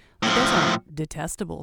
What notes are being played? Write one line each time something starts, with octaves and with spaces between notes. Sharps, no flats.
A2 F3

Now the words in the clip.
Like, those aren't detestable